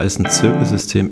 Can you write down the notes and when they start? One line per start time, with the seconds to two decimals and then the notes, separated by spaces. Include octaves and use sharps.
0.25 D3 F3 C4 E5 G5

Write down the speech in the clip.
ist ein Zirkelsystem